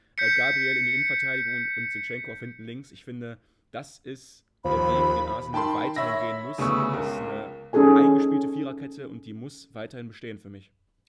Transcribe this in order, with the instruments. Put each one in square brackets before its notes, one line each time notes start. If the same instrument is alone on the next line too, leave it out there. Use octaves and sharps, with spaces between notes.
[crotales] G6 B6 C#7
[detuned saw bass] D#2 [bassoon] F3 [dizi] B5
[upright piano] D#3 G5 A5 B5 C6
C#5 E5 B5 A#6
D2 C#3 B3 C#6 E6
C#2 A#4
[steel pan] C#4 D#4 G#4 A4 G#5